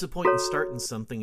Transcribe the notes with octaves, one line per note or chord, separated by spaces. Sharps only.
F#4 A4 C#5 A#5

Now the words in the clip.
the point in starting something